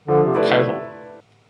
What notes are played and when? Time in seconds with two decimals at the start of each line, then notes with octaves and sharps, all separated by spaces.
0.08 D3 F3
0.25 C3
0.35 A3 E4 B4 D5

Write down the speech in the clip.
开头。